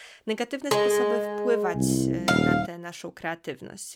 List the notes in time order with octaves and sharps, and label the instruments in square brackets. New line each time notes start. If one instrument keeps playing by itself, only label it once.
[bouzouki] G#3
[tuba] C2
[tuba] D#1 [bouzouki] F5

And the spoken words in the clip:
negatywne sposoby wpływać na tę naszą kreatywność.